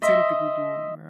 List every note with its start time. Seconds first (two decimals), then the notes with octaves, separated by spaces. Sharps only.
0.02 D#5 E5 C6